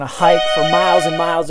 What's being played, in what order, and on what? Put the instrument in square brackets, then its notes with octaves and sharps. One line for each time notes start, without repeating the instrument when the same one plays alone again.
[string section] D#5 F#5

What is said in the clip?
to hike for miles and miles